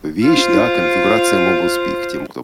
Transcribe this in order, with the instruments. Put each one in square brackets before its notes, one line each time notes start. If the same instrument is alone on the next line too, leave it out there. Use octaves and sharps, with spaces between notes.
[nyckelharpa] F4 C5